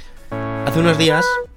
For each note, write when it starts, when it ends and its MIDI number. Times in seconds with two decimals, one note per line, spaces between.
0.32 1.05 45
0.32 1.05 61
1.07 1.36 71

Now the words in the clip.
Hace unos días,